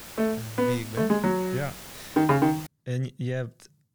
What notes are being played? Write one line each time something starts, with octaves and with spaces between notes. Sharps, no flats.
A3
B3
A3
G#3
F#3
D#3
C#3
D#3